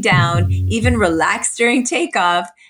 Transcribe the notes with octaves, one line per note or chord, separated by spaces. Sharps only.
B2
A2
G2
F#2
E2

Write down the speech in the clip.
down, even relaxed during takeoff,